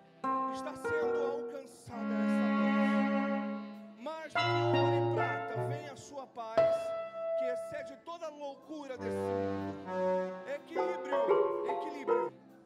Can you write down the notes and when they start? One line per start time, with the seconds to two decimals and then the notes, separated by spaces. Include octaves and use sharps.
0.24 C4
0.84 A#4
1.02 B2
1.91 G#3 C#4
4.35 A#2 F5 B5 E6
4.73 C#4 A#5
5.16 A4 F5
5.56 B2
6.57 E5
8.96 G2
9.85 F#3
10.75 F#4 C5 F#5 A5 D#6
11.12 C#5 E5 A#5 C#6 D6
11.28 F4 G4 G#4 B4 A5 C6
11.68 G4 F5 A5
12.08 F4 A#4 B4 A#5